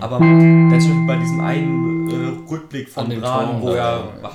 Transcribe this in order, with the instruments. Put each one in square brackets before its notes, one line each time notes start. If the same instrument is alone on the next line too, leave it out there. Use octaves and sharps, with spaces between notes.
[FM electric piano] E3 E4 G5 C6 C7